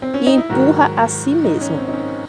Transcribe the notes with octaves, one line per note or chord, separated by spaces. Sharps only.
C4
C#4
D#4
E4
G#2 D#3 F#3 F#4
D#4
C#4
C4
D#4
C#4